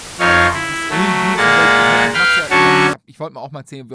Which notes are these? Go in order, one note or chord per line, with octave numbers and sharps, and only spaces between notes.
F2 F3 D#4 C#5 F5
E4
F#3 A3
A#2 G#3 A#3 F#5 A6
B4 F5 G5 F6
D3 F#3 C#4 F#4 A5 C#6